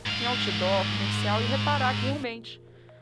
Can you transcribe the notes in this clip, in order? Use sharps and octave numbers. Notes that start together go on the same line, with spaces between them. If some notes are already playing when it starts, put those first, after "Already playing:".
G#2 F5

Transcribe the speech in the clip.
em outdoor, comercial, e reparar que realmente